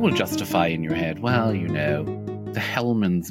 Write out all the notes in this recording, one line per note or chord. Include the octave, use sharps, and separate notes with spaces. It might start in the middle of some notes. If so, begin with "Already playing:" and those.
Already playing: G2 D3 G3
F4
D#4
D#4
E4
G#2 D#3 G#3 F4
F#4
F4
F#4
F#4
F#4
F#4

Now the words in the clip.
will justify in your head, well, you know, the Hellmann's